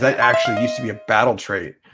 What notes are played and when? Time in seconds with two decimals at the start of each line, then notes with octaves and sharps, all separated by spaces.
0.22 C6
0.34 E5
0.45 F5
0.57 D#5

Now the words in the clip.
that actually used to be a battle trait